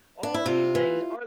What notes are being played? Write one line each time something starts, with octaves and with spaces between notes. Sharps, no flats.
D4
E4
C3 F4
E3